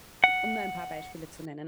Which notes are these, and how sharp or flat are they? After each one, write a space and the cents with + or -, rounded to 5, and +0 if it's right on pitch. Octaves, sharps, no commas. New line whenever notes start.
F#5 +0